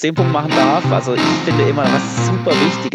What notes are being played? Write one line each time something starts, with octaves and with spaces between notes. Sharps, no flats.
C3
F3 A3 C4 D#4
C3
F3 A3 C4 D#4
A#2
G3 C4
A#2
G3 C4